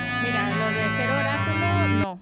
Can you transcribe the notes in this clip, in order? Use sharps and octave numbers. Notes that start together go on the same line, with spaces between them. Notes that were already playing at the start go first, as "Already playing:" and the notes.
Already playing: A1 A2 B3
G3
A1 A3
A2
A1
G2 G3
G2